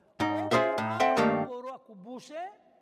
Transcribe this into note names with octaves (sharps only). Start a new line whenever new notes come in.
G#2 D#4
C#4 F4 G#4 C5 E5
A2
C4 A4 E5 F#5 G5
G2 D#3 A3 A#3 G4 F5